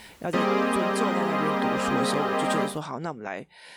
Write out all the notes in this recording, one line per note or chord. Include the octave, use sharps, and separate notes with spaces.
G3 A#3 C4 G4 G#4 D#5